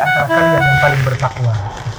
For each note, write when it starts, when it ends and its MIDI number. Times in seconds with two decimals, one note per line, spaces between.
0.05 0.21 78
0.29 0.59 64
0.60 0.91 78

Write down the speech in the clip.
antara kalian yang paling bertakwa.